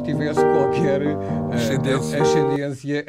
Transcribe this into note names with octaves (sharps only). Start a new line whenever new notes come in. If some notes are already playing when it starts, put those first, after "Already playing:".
Already playing: G1
D#3
G1 G4 A#4
G1
G3
G2
D#2
D#2
D#2
A#3
D#3 G4 A#4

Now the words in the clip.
tivesse qualquer uh, ascendência. ascendência.